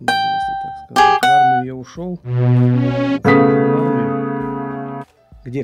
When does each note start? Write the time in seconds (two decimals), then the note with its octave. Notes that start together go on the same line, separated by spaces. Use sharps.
0.08 G5
0.96 G4 G#4
1.23 F#5
2.23 B2
2.72 C#4
3.24 C#3 A3 B3 F5 D#6 B6